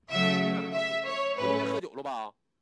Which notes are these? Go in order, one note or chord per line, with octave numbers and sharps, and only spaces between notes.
C#3 F#3 A3 E5
E5
C#5
A2 F#3 A3 C#4 B4